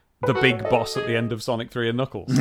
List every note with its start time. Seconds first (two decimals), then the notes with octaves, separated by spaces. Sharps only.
0.23 B4
0.35 F#4 A4
0.50 C#5
0.65 A4 D#5
0.95 G#4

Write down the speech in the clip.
the big boss at the end of Sonic 3 and Knuckles.